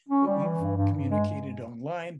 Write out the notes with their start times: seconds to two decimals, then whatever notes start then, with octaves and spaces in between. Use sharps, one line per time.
0.09 C#4
0.26 G3
0.43 E3
0.60 G2
0.76 G2
0.93 G2
1.10 G#3